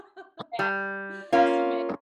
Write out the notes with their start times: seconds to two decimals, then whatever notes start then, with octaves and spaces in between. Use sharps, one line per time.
0.59 G3
1.32 A#3 C#4 F4